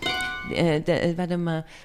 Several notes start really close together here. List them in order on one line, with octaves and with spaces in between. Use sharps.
C6 F#5 D6